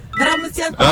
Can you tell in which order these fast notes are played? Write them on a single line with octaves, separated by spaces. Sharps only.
E6 B6 A#6 F#7